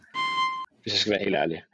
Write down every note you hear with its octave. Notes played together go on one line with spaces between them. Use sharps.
C6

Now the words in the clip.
hvis jeg skal være helt ærlig.